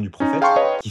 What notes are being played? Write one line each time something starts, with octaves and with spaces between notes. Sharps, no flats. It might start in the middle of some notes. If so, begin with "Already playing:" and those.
C#4 D#4
G#4 F5 G5 A5 C6 C#6
B4 C#5 D#5